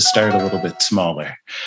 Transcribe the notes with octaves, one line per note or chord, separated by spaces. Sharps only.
F#5
C#5
A#4
F#4
E5